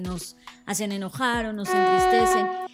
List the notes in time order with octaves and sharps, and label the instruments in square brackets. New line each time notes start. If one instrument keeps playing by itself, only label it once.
[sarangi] F#4